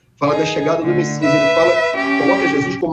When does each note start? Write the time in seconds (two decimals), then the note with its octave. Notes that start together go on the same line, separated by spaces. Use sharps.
0.24 D#4 G#4
0.82 D3 A3
1.20 B4 E5
1.96 C#4 G4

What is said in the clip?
Fala da chegada do Messias. Ele fala, coloca Jesus como